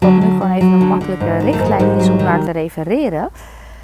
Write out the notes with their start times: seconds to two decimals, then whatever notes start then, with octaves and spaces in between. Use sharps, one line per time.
0.02 D3 F#3
0.21 F#3
0.41 F#3
0.61 F#3
0.81 D3
1.01 D3
1.20 G#2
1.40 D#3
1.53 A3
1.60 G#2
1.66 G#3
1.79 G#2 G3
1.99 F#3
2.19 D#3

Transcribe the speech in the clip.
dat nu gewoon even een makkelijke richtlijn is om naar te refereren,